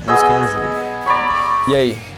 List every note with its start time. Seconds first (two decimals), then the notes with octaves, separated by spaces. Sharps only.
0.08 B3 G#4 D#5 E6
1.06 D5 A#5 B5 C#6